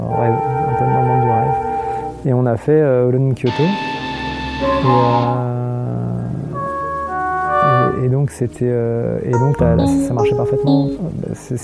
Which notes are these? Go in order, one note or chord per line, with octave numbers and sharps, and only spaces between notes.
A4 A#4 G5
D2 C3 D#3 A5
F#2 C#5 C6
G#5 A#5 C6 D#6
C#5
F#4
D5
A#4
E2
C#4
G#4
C#4